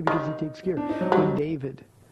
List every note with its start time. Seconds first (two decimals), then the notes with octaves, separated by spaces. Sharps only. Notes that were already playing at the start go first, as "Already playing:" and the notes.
0.07 D#3 D#4
0.77 D4
0.89 D#4
1.01 F#3
1.12 F#3 G3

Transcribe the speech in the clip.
Because he takes care. When David